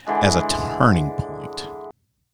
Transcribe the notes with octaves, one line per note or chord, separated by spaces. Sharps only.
D3 E3 G#3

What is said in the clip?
as a turning point.